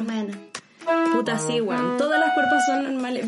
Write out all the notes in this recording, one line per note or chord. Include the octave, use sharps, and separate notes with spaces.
E4
D#3
B3
F#5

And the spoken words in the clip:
Bueno. Puta, sí, weón. Todas las cuerpos son normales.